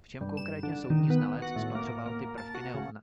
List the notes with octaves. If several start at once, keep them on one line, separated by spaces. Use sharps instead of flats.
G2
E7
D3
D#3
B3
F#4
A2
A#3
A#3
A5
F#4
C#3